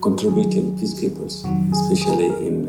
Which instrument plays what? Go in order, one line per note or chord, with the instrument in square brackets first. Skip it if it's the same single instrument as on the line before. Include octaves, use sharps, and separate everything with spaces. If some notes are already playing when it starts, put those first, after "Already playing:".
Already playing: [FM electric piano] A#1 G#2 F#3 F#4
D#2 D#3 F#3 G#4
F2 C3 D#3 F#3 F#4
G#4
G#4
A#4
G#4
A#4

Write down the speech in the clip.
contributing peacekeepers, especially in